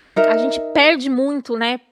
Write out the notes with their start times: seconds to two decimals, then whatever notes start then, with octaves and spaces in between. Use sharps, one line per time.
0.16 D#4 A#4 E5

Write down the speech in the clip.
A gente perde muito, né?